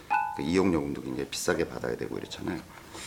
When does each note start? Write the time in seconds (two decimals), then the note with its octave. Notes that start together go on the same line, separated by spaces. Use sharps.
0.11 G#5 A5 B5 F#6 E7